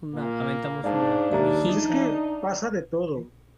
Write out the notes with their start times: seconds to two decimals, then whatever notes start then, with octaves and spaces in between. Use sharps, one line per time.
0.14 A#2 A#3
0.84 G#2 D4 D5 F5 A5
1.31 D#2 D5 E5 A#5
1.69 D#4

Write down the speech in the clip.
una, aventamos una cobijita. Pues es que pasa de todo.